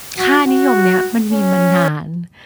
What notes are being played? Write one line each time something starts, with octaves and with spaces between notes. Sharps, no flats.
F#4
F#4
C#4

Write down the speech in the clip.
ค่านิยมเนี้ยมันมีมานาน